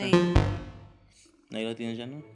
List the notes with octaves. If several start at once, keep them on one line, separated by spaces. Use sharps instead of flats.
F3
G1